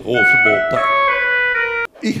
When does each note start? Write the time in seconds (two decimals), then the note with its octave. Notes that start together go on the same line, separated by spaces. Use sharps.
0.15 F#5
0.45 E5
0.77 C#5
1.08 B4
1.55 A#4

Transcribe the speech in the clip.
Rosenmontag. Ich